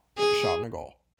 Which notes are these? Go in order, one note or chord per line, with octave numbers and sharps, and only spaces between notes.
G#4